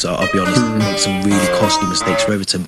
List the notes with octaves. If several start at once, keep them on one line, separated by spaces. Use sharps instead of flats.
D#5
D4
G3
F2
D#4
A2